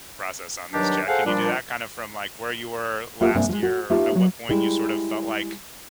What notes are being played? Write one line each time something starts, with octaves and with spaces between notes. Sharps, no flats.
G2 D#3 F#3 D4 G4
G#4 A4 C5 F5 F#5
A#2 F3 G3 D4
A3 A#3 F4 G4 A4 A#4
G2 C3 A#3 C4 D4 G#4
F3 G#3
F#4
A3 B3 D#4 F4 G4
F#3 F#4
G3 G#3 E4